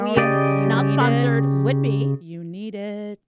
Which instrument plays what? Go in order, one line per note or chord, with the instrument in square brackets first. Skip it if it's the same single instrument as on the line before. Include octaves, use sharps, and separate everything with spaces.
[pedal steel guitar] C#3 G4 D5 D#5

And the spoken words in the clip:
down. You Not need sponsored. it. Would be. You need it.